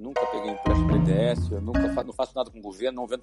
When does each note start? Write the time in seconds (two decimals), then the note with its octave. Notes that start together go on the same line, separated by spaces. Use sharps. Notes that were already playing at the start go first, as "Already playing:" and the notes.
0.16 B4 D#5 F5 F#5 A#5 C6
0.48 G5
0.66 A#1 E2 E3 D#4 D#5 C6
0.89 C#3 E3 A#3 D4
1.38 F2
1.74 B1 C#4 D#5 F#6 G#6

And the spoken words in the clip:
Nunca peguei empréstimo BNDES, eu nunca fa não faço nada com o governo, não vendo